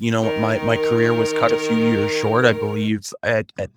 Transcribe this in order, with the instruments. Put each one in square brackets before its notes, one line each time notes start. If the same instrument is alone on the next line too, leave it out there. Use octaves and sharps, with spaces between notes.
[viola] D#3 A#4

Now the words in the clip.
You know, my my career was cut a few years short, I believe, at at